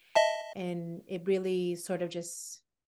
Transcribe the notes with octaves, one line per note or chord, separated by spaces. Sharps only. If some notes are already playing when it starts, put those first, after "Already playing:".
D#5 E5 A5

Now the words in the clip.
and it really sort of just